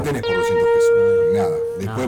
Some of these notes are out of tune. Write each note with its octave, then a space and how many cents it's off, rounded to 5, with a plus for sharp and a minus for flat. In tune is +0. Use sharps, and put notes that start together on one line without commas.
A#4 +5